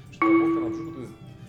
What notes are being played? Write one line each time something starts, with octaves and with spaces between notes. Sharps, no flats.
E4